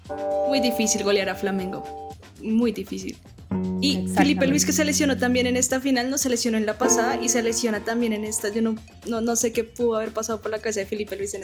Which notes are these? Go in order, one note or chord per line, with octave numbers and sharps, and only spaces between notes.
D3 G3
F#2 F#3
A#3 B3 F4 A4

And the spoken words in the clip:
Muy difícil golear a Flamengo. Muy difícil. Y Felipe Luis que se lesionó también en esta final, no se lesionó en la pasada y se lesiona también en esta. Yo no, no, sé qué pudo haber pasado por la cabeza de Felipe Luis en